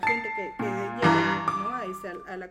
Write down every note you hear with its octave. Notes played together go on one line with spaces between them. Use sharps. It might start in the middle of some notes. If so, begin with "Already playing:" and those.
A5 C7
A#2
G2 E3 A#5
D6